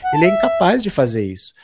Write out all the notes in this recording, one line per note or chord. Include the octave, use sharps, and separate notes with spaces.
F#5
A5
E5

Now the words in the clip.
Ele é incapaz de fazer isso.